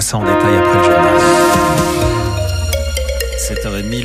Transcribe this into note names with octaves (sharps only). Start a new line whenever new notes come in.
D#4 F4 C5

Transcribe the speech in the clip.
ça en détail après le journal. 7h30,